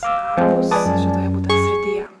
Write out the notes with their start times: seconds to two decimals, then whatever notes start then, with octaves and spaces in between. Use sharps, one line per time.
0.03 F5 D6 E6
0.37 F3 G#3 C4
0.71 B4 D5 G#5 A5 D6 D#6
0.86 F#2
1.49 G#4 C#6